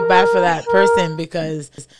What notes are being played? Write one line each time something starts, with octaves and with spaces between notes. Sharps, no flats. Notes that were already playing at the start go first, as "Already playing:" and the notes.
Already playing: A#4
A#4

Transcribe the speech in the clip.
bad for that person because